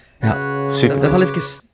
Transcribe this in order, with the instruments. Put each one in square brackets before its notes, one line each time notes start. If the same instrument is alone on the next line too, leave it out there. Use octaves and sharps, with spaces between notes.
[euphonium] C#3 [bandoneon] F#4 B4 C#5
[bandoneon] B4 C#5 D6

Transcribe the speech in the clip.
Ja. Super. Dat is al even...